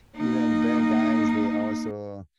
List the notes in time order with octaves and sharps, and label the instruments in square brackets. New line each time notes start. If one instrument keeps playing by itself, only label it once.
[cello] A#3 D#4